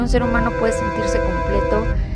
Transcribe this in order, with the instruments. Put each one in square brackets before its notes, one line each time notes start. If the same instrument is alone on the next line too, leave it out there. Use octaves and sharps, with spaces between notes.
[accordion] E4 B4 C5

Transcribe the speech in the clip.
un ser humano puede sentirse completo